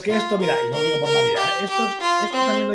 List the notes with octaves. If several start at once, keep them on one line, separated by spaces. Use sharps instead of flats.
F4
A#4
A#4
A#4
G4
G4
F4
C4